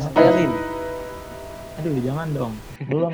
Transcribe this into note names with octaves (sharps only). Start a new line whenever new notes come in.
D#4 E4 B4 D#5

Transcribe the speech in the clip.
setelin? Aduh jangan dong. Belum